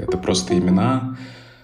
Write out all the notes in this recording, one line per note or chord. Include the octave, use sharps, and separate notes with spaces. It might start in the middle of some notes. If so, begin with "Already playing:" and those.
Already playing: E3
E2 F#4
E2 F#4
C3 F4
E3 E4
E4